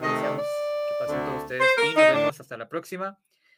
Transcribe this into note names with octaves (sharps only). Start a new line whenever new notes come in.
C3 D#3 A3 D#5
D5
D5
D2 D3 A3 C4
C5
A#4
D#4
A2 D4